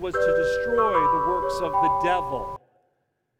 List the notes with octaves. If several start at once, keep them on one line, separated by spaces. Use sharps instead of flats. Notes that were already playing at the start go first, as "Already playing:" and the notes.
G4 B4 D5 E6 G6
C#6 E6
B5 D6
G4 C#5
G5 B5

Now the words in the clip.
was to destroy the works of the devil.